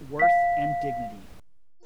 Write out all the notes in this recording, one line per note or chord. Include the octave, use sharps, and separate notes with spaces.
F5 B6